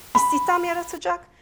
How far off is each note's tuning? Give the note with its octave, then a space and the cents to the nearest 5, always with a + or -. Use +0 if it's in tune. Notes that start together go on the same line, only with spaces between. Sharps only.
B5 +0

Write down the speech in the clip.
istihdam yaratacak,